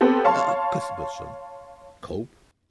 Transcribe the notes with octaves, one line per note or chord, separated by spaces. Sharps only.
B3 C4 G4 A4
C#5 F5 A5 C6